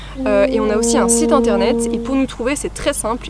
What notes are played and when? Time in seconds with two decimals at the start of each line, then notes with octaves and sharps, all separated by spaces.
0.17 C4
0.66 A#3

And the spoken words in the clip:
et on a aussi un site internet. Et pour nous trouver, c'est très simple.